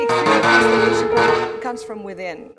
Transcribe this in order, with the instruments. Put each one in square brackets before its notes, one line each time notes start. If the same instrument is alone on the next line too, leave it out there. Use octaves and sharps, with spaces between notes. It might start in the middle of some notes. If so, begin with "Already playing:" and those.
Already playing: [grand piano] A#4
[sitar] A#2
G#2
A2
[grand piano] A4
G#4
A4
A#4
[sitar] A2
[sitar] A#2 [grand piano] A4